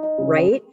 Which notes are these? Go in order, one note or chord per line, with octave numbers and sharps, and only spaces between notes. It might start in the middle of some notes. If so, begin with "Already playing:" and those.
Already playing: D#4
C#3